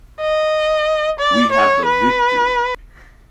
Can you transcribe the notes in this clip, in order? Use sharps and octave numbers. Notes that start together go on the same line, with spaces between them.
D#5
D5
C#5
B4